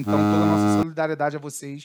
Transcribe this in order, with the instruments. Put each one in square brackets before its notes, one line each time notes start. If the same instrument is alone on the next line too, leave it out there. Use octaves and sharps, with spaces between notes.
[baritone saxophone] G#2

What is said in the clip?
Então, toda a nossa solidariedade a vocês.